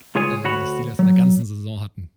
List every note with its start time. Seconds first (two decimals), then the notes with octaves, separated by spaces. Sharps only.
0.15 C#2 F4 G#4 C#5 G#5
0.45 D2 F#4 C#5 B5
0.99 F#3